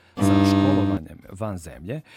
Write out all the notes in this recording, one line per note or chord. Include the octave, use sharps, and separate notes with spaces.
G2 D#4